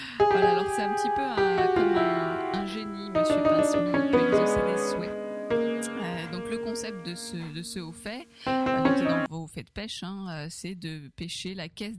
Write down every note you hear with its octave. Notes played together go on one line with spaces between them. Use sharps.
G#4
G4
G#4
G4
F#4
F4
E4
D#4
D4
D#4
D4
D4
C#4
B3
G#3
A#3
C4
C4
C#4
D#4